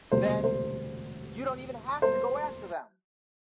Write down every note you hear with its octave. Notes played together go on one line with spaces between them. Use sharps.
E1 D2 C3 G3 C5
C5
C5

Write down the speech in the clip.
then you don't even have to go after them.